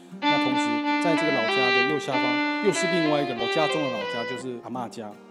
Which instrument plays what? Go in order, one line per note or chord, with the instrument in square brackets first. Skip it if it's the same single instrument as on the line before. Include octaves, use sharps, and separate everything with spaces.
[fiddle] D4
D4
D4
E4
G4
D4
E4
F4
G4
C5
B4